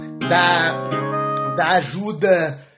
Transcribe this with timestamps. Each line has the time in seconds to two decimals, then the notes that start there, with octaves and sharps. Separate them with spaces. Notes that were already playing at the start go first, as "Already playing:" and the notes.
Already playing: D#3 A#3
0.21 C3 G3 C4 G#4
0.44 A#4
0.68 C#5
0.91 C#3 G#3 D#4 G#4 D#5
1.01 C#5
1.12 D#5